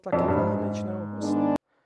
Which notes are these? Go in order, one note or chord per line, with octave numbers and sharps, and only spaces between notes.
F2
F#2
G2
G#2
D#3 G#3 B3 D4